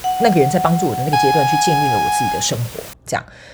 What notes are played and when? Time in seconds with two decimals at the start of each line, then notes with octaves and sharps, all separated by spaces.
0.04 F#5
1.14 G#5